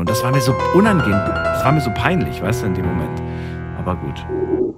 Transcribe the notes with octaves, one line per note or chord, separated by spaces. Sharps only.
B2 C5 C6
C5 C6
E2 C6
B4 B5
E2 E6
F6
E5 E6
E2 E6
F6
E5 E6
E6
B2 F5 F6
B2
B2
E2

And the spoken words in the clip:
Und das war mir so unangenehm, das war mir so peinlich, weißt du, in dem Moment. Aber gut,